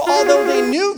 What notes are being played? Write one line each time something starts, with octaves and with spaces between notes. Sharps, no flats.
F4
G#4
F4
G#4
F4
G#4